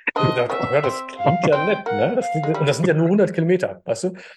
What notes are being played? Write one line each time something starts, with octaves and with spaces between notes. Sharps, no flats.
C4 D4 D#5
B3 C#4 E5
C4
F5
C4 G5
A#3 F#5
F5
G#3
G3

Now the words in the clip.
gedacht, oh ja, das klingt ja nett, ne? Das klingt, und das sind ja nur 100 Kilometer, weißt du?